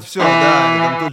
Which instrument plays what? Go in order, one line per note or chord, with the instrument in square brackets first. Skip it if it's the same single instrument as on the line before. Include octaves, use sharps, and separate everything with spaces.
[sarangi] E3